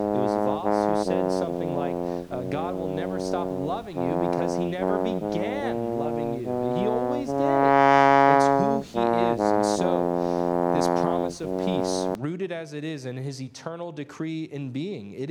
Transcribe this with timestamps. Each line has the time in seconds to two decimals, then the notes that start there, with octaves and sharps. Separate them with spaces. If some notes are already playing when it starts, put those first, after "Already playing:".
Already playing: G#2
0.64 G#2
1.05 F#2
1.46 F2
2.29 F#2
3.96 F2
4.79 F#2
5.21 G#2
5.62 A#2
6.45 B2
7.28 C#3
8.95 A#2
9.37 G#2
9.78 F2
11.44 F#2